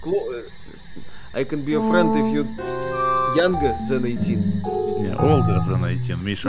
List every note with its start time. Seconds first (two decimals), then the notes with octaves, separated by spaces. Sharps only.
1.72 A3
2.58 C3 F#4 C5
2.93 D6
3.53 D2 G5
3.80 A3
4.16 G2 F3 G3 G#3
4.64 F#4 G#4 A4 F#5 G#5
5.18 F#2 A2 E3 F#5 G#5 D#6
5.67 B2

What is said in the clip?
clo- I can be your friend if you younger than 18. Не, older than 18, Миша,